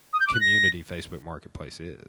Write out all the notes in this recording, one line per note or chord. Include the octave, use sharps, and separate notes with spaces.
D#6
G6
D6
F#6
A#6